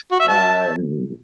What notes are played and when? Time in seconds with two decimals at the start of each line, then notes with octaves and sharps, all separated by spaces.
0.11 F#4
0.20 E5
0.28 A5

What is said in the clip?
euh,